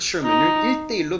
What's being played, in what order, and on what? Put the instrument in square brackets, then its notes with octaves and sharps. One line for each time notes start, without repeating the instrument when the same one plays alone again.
[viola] D#4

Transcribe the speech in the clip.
셔먼을 1대1로